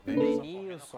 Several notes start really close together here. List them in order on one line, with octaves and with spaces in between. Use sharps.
C#4 A#3 D4 B4 A4